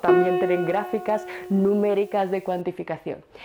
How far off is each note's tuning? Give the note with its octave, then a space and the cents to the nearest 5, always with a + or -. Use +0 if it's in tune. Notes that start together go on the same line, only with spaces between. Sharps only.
F#4 -35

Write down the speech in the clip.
También tienen gráficas numéricas de cuantificación.